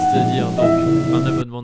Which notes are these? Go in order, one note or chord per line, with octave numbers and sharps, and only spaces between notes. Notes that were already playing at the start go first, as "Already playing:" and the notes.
Already playing: G#2 F#5
A#1
A#1
D#5
E2 E5
F#1
F#1